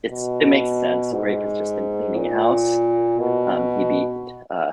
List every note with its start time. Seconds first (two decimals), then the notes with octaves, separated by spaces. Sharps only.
0.10 B2
1.13 G#2
2.16 A#2
3.19 B2